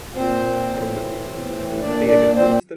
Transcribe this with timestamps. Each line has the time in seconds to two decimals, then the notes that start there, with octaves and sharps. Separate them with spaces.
0.16 A#2 C4 C5
0.71 A2 E3
1.26 A2 E3
1.80 A#2 D4 D5
2.07 D4 D5
2.35 A#2 C4 C5